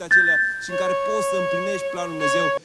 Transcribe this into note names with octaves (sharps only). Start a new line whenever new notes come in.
G6 A6
C#5
C#5